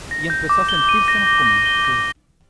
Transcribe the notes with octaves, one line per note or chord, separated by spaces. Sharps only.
A#6
G6
D6
G7
D#7
A#6
A#6
A#6
G7
A#6